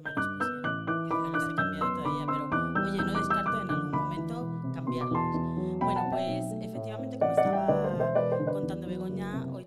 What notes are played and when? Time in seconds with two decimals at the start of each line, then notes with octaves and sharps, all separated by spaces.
0.06 G6
0.17 G2 D6 F#6
0.40 B3 E6 G6
0.64 A1 D6 F#6
0.87 E3 D6 F#6
1.11 E3 B5 D6
1.34 D4 D6 F#6
1.58 F#2 E6 G6
1.81 B3 C6 E6
2.05 D3 B5 D6
2.28 C4 C6 E6
2.51 E2 D6 F#6
2.75 G3 E6 G6
2.98 E2 E6 G6
3.15 D6 F#6
3.23 G3
3.30 E6 G6
3.46 F#1 D6 F#6
3.69 D3 D6 F#6
3.93 D2 B5 D6
4.16 E3
4.40 E1
4.64 C3
4.87 B2 C6
5.01 D6
5.11 E2 A5 C6
5.34 E2
5.57 F#3
5.81 B2 G5 B5
5.96 F#5 A5
6.05 C4
6.12 E5 G5
6.27 B1
6.51 A3
6.75 A2
6.99 C4
7.21 A1 D5 F#5
7.37 D5 F#5
7.45 G3
7.53 E5 G5
7.68 D2 B4 D5
7.84 C5
7.92 E1
8.00 C5 E5
8.15 E1 B4 D5
8.32 C5
8.39 D3
8.47 B4 D5
8.62 E2
8.86 F#3
9.09 F#1
9.33 C3